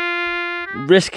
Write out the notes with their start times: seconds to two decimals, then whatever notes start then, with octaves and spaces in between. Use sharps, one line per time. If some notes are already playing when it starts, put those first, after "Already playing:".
Already playing: F4
0.66 G4
0.76 G#4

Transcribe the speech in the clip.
Risk